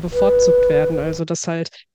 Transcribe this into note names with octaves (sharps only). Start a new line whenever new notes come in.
B4